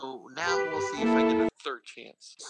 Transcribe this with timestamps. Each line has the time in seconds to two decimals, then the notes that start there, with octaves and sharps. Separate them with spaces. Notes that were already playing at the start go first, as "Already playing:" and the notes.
0.45 G4 B4
0.98 A#3 E4 A4